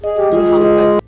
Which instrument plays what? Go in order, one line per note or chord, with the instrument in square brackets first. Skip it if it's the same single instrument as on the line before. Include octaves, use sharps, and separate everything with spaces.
[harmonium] G#4 [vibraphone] D#5
[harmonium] G4
[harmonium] G#3 G#4 [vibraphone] F4
[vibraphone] D#5